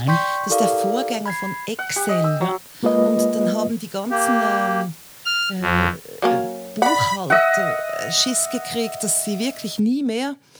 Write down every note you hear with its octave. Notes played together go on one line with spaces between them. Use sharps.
D5 G5 C6 C#6 G6 B6
C#6
E4 G4 A4 A#4 D5 F5
B5 G#6 C7
F#5
G4
D#5
E6
F#3
G#3 A#3 F4 B4 D#5
A#3 G4
F6
F2
F#3 A#3 C#4
D5 F#5 B5
D#5 E5 F#5